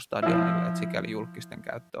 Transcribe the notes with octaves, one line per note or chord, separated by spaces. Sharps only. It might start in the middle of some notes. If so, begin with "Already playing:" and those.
F3 E4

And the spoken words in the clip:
stadionille, että sikäli julkisten käyttö